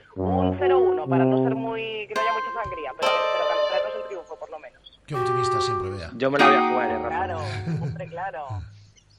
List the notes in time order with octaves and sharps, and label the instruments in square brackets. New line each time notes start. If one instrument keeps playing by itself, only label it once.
[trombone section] F#2
F#4
C3
[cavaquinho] C5
[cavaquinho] A4 D#5 [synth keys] C5 [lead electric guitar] D5
[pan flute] F#4 [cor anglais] G4
[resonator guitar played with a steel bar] A#3 D#4 F#4 G#4 G5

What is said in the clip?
un 0-1, para no ser muy, que no haya mucha sangría, pero a ver, pero traernos el triunfo, por lo menos. Qué optimista siempre vea. Yo me la voy a jugar, eh, Rafa. Claro, hombre, claro.